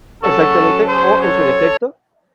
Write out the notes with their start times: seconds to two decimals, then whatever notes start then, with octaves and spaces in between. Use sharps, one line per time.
0.23 C#3 F#3 C#4 F#4 A4
0.89 G#4 C5
1.22 A4 C#5